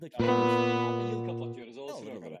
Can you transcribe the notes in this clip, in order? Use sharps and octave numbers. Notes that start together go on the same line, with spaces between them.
A#2 B3 B4